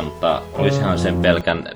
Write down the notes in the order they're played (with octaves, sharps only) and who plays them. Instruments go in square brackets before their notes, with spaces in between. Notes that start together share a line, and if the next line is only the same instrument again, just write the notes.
[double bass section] C#3
F2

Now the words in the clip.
mutta olisihan sen pelkän